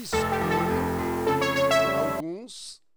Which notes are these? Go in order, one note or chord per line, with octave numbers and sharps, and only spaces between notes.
F1 A4
G4
F3
A4
F2
F2
C#3 A4
C#5
C#3 C#5
E5
G3